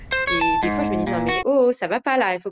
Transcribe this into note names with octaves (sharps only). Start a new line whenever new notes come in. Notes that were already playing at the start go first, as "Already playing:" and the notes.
C5
C#5
A5
G#2
A#2
F#4